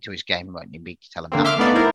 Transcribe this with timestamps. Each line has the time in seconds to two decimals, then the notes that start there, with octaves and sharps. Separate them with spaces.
1.32 D3 A#3 C4
1.44 E5 C6 D6 F6
1.58 A3 B3 D#4 D5 F5
1.75 E4 A#4 C5